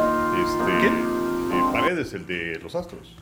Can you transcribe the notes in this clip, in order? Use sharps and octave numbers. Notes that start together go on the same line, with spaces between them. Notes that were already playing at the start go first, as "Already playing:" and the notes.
Already playing: D#3 A#3 D#4 F4
C3 F3 A#3 D#4
D3 F3 G#3 C4